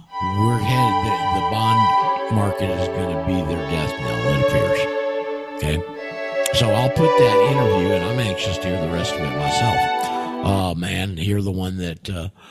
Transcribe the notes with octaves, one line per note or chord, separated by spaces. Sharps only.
D4 A4 G5 B5
G5 B5
G5 B5
C#4 E4 G4 A4 C#5
A4 C#5
D4 A4
D4 G4 C#5 E5
B4 D5
A4 C#5
A3 D4 F#4 A4
C#5 E5
D5 F#5
F#5 A5
B3 E4 G4